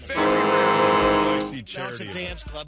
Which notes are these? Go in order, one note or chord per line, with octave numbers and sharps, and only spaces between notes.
G#2 D#3 E3 C4